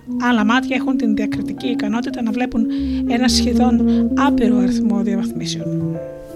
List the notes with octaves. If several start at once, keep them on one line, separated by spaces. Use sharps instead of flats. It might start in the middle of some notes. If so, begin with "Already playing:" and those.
B3
C4
C#4
C#4
C4
C#4
C4
A#3
A#3
A#3
C4
B3
A#3
E3
E3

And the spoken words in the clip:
Άλλα μάτια έχουν την διακριτική ικανότητα να βλέπουν ένα σχεδόν άπειρο αριθμό διαβαθμίσεων.